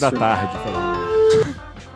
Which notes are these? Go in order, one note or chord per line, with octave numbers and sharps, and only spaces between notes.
C4
B3
A3
G4
F4
A4